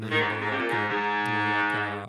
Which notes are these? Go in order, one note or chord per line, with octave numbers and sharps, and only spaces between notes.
D#3
G#2
F2
G#2
C3
A#2
G#2
G#2